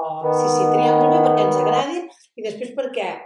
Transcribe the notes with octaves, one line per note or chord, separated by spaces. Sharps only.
D#3 B3